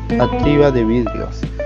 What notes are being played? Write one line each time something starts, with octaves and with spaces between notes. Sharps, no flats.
A#3
B4
B3
E4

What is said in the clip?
atriba de vidrios,